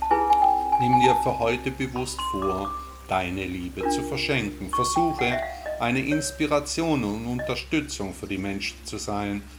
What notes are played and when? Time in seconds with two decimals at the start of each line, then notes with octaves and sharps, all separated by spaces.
0.02 A5
0.11 E4 G#4 B4 G#5
0.30 G#5
0.42 G5
0.72 G#5
0.93 G#5
1.04 A5
1.96 B5
2.19 C6
2.42 D6
2.65 D6
3.81 D4 F4 A#4
4.73 C#6
4.96 G5
5.19 F#5
5.32 E5
5.42 F5
5.66 D#5
6.11 C#5
7.39 D#5